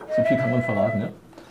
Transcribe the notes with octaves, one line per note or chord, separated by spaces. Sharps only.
D#5
E5
E5
E5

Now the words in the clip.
So viel kann man verraten, ja?